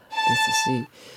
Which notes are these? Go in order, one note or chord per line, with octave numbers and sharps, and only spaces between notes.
A5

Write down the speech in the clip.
ですし、